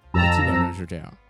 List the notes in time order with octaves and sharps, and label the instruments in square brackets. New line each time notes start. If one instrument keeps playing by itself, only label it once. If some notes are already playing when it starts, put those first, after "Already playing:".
[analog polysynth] F2 A5 A#5 E6